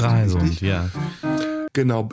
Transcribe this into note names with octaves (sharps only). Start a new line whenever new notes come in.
G2 D3 F3
F2 D3 F3
G2 D#3
D#2 D3 F3
D2 C3 D#3 D#4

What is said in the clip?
Stralsund, richtig? ja. Genau.